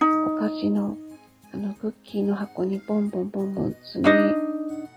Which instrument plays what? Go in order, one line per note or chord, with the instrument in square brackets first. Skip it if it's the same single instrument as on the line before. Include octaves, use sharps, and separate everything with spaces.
[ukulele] D#4
D4 D#4 D#5